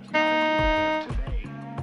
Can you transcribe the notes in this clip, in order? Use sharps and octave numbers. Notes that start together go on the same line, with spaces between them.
D#4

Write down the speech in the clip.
Gotta do better today.